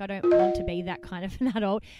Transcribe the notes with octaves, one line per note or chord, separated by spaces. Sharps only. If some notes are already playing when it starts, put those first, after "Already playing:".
F4
D#5
F#5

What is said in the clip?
I don't want to be that kind of an adult,